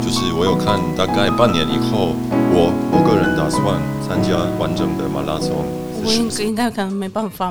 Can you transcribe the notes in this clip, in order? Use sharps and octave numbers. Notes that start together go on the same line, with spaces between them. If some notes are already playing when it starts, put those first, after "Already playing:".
Already playing: B2 A3 E4
C#6
D#3 F#3 B3 B5
B5
B2 A3 E4 G#5
D#6
E6
B2 A3 E4
B2 G#3 C#4 E4
D#3 F#3 B3 E4 G#5
F#6
C#3 G#3 D#4 B5
A2 F#3 A3 D#4
F#3 C#4 E4
D#3 F#3 B3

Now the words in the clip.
就是我有看大概半年以后。我我个人打算参加完整的马拉松。我应应该可能没办法。